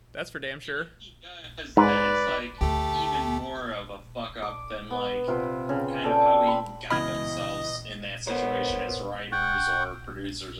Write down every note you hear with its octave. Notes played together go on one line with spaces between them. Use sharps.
G#2 B4 D5
D2 A3 G4 A5
D6
B3
C3 F4 B4 G5
C#3
A4 D5 G5
B5 C6
C#2 B2 E3 D#5 B5 F6 G#6
B3 A#4 C5 C#5
F#5 G5 C#6